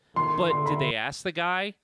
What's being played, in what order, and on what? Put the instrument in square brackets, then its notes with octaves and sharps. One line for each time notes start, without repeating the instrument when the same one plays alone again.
[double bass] D#3 [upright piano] C6
[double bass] D3 [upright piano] C6
[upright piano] B5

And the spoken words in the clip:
but did they ask the guy?